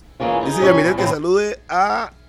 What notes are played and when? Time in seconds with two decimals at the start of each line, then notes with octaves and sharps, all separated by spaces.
0.20 E3 G#3 A#3 C#4 F4
0.41 D#4 G#4
0.60 F2 C3 C#4 C#5 G#5
0.84 E2 B2
0.98 A2 C#3 F#3 C4 E4